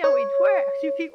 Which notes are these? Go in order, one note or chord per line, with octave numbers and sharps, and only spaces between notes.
C#5